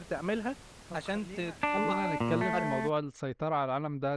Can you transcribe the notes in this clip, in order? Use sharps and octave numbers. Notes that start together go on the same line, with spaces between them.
D4
A#2
A3